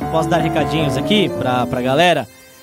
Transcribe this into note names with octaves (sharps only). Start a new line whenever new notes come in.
D2 F#5
E3
F#5
D2 F5
D2
A1 E5
D3
D#5
F3
D5
A1
E2
B2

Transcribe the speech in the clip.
Posso dar recadinhos aqui pra, pra galera?